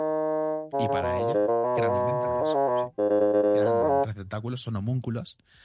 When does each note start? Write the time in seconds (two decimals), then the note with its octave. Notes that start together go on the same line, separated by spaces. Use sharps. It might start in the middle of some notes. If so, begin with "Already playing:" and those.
Already playing: D#3
0.73 C#3
0.88 C#3
1.03 B2
1.19 A#2
1.34 G#2
1.48 A#2
1.64 B2
1.77 A#2
1.89 B2
2.41 D#3
2.54 C#3
2.68 B2
2.98 G#2
3.09 G#2
3.21 G#2
3.33 G#2
3.43 G#2
3.66 A#2
3.83 D#3
3.88 C#3